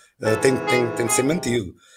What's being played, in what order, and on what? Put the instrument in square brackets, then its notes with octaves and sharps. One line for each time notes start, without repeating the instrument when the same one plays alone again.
[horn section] G#2 E3 A3 A4
G#4
C3 G#3 G#4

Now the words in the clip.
uh, tem, tem, tem de ser mantido.